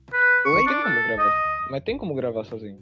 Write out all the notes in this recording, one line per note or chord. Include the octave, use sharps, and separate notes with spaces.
B4
C#6
D4
A4
D#5